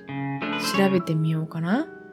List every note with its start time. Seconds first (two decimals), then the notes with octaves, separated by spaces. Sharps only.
0.09 C#3
0.42 F3 A3 D4
0.53 B4
0.64 C5
0.74 C#3 C#4 C#5